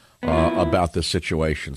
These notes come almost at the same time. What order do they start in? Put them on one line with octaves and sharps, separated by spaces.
B3 A#3 F4 E4